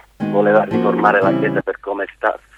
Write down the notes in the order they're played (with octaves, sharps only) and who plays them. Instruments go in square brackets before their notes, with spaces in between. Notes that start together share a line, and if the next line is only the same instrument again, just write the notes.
[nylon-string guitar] D#3 G#3 B3 D#4 F#4
F3 A#3 C#4 F#4
C#3 E3 G3 C4 E4